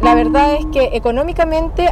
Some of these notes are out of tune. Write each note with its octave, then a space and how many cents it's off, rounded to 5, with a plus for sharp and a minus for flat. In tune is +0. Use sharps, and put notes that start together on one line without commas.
D#4 -5 C#6 -45